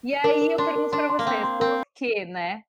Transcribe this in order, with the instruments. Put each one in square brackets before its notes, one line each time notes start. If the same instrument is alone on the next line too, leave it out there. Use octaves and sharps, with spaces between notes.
[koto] D4 [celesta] A#4
[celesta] A#4
[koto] D4 [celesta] C6
[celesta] A#4
[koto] D4 [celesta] C6
[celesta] C6
[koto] A#3
[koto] C4 [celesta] F5
[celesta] C6
[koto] C4 [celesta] A#4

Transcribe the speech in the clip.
E aí eu pergunto para vocês, por quê, né?